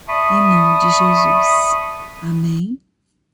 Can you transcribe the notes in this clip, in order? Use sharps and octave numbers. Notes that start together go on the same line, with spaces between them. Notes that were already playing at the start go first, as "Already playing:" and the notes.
D5 E5 A5 B5 C#6 D#6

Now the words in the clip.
Em nome de Jesus. Amém?